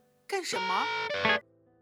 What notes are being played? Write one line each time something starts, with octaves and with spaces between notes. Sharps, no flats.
A4 A#5
B4 D5
A3 G#4